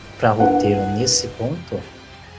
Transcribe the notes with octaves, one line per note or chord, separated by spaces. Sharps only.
D4 E4 A#4 B4 F#5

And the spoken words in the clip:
para roteiro nesse ponto